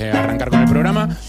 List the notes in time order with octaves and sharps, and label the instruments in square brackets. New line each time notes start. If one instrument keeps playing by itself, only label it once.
[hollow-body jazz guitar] C#4 C#5 E5 C6
E3 A#3 F5 C6